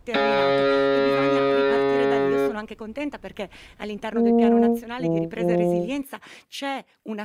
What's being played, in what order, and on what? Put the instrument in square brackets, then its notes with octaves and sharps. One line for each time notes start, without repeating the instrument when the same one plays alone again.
[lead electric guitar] C#4 G#4
[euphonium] A#3
E3
F3